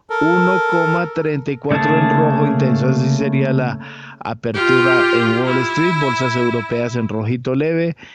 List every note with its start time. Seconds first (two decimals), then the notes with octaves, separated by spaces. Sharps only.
0.10 A4 A#4
1.71 C#3 A3 A#3 G#4 A5
4.54 F4 G4
5.47 E4